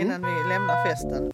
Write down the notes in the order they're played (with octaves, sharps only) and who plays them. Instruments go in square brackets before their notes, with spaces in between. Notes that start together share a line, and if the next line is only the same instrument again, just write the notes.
[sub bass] B2 [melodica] B4
[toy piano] F5
[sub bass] F#1 [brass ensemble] D2